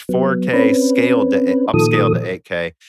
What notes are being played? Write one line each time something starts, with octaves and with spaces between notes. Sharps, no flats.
F#3 B3
C4 C#4 B4
A#2 D#3 F3 A4 D#6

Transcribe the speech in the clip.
4K scaled to upscaled to 8K,